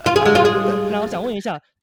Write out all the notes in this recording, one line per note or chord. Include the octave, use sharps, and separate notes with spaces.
F4
G#4
G#3
F4
G#4